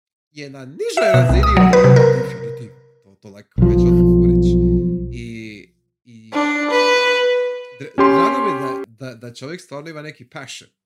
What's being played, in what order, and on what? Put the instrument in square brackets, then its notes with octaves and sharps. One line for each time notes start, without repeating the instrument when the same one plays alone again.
[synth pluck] E5
B2
C2
D#6
F#3
B4
C3
A#4
[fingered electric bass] B1 F3
[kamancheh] D4
B4
[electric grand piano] C#4 G4 C6